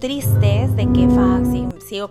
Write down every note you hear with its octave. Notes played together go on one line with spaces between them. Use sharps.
F2 G#2 C3
F#1 B1 C#3 B3